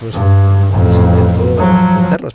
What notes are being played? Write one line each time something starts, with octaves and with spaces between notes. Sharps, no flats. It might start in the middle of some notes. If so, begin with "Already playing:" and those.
G2
A1 F2
F3 F#3